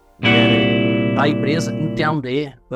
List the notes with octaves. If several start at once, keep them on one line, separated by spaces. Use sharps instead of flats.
C2 A#2 E4 F#5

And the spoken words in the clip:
né, da empresa entender